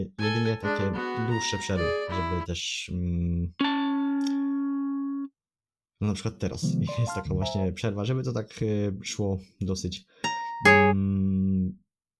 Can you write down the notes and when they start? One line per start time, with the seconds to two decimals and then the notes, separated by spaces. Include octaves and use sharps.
0.18 A4 G#5
0.62 G#3 D4
0.93 B3 F#4
1.30 A#5
1.75 G#4 D5
2.08 E4
3.61 C#4 A5
6.62 C3 D#3 F3 G#3 B3
6.88 D5 C6
7.07 F5 A5 C6 F6
7.25 D2 D3
7.42 C5 E5 G#5 A#5
10.24 A#5
10.65 G#4 C#5